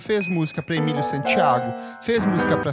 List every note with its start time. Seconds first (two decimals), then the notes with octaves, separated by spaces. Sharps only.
0.21 D#7
0.76 A#3 B3 A4
0.96 D5 G#5
1.24 A#3 C5 E5 F#5 G5
2.18 E2 G#2
2.37 G#2 G3 B3 B5 G6